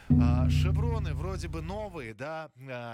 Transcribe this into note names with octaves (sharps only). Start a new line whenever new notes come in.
A1 E2 D3 B3